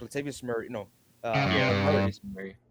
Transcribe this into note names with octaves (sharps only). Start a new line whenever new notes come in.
C#3
F#2
C3
G2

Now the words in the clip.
Latavius Murray, no, um, yeah, Murray. Murray.